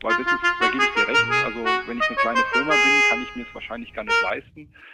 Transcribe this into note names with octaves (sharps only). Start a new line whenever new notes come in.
F4
F4
F4
F#4
G#4
A#4
A#4
G#4
F#4
D#5
C#5
C5
A#4
G#4
A#4